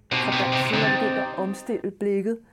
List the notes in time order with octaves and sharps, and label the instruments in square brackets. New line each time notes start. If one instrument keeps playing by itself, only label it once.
[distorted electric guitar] B2 [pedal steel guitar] C4 D#4 G4 C5
[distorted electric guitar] B2
C3
[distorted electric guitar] D3 [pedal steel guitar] C4 D#4 G4 C5